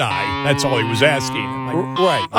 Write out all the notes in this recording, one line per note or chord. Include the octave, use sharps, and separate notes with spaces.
C#3
C3
F3
E3